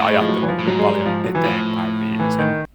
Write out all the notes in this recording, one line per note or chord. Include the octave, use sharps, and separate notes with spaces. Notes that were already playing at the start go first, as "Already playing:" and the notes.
Already playing: A2
G#3
F3
F#3
E3
F3
A2
G#2 F#3
G#3
G3
F3
F#3
E3
A2 F3
E3
D#3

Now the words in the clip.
ajattelu on mennyt paljon eteenpäin viimeisen